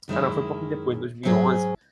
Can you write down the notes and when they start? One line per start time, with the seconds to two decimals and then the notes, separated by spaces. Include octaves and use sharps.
0.08 F#2 D#3 G#3 C#4 E4
1.23 G#2 F#3 C#4 G#4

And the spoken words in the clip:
Ah, não, foi um pouquinho depois, 2011